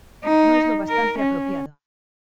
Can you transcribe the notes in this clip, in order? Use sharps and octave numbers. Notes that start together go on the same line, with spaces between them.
D#4
A#4
C#4